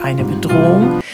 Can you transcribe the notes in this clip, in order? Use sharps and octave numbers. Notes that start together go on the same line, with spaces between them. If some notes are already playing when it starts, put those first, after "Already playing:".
Already playing: F4
G#2 G3 C4
C2 C3 G3 F4
F3 B3 D4